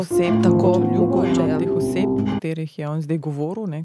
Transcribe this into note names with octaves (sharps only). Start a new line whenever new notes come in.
F4
A2
F3
F4
B3
F4
C2
C2
C2
C3
C2
C2
G#2